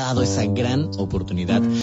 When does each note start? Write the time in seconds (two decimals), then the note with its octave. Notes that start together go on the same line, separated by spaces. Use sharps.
0.17 G2
1.49 A#2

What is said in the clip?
ha dado esa gran oportunidad.